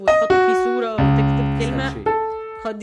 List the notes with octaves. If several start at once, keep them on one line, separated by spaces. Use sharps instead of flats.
D#5
F#4
C#2
A4